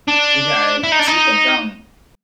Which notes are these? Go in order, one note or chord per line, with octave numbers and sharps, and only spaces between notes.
D4
E4
D#4
D4
D#4